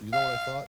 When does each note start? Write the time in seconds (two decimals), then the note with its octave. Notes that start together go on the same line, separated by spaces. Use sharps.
0.12 F5